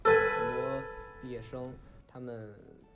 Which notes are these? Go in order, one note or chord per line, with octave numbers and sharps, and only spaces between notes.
A4 B4 G#5